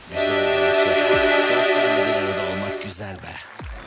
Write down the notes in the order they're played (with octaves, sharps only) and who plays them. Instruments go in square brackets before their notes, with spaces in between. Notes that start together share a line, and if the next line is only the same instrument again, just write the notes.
[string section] D4 F#4 G4 D#5 E5